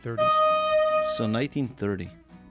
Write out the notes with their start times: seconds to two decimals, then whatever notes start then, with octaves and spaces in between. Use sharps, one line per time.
0.18 D#5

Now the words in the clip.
30s, So 1930.